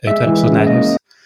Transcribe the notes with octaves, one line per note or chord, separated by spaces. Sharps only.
G#3 E5
E3
C#3
A#3 D#5